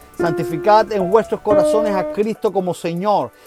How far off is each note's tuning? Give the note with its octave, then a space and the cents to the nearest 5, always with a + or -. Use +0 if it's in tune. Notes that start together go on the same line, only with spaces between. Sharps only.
F4 +10
E5 +35
D#4 -45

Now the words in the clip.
santificad en vuestros corazones a Cristo como Señor